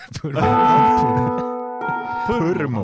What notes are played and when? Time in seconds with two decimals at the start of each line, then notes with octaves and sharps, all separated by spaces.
0.41 B3 A4 D#6
1.81 A#4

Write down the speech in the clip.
Purmo. Purmo. Purmo.